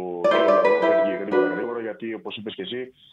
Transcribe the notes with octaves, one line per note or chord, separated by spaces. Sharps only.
D5
E4 G4 B4 C5
D5
B4
E4 G4 B4
D4 F#4 B4